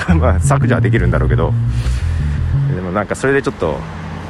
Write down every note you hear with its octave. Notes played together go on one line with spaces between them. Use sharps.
E2
E1
C#3
A#2 A#3 C4
A#2
B1
B1
A#2
A#2
B1
B1
E1
D2
E1
C#3